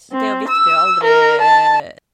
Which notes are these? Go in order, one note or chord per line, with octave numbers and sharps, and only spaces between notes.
C4
E6
A#4
A5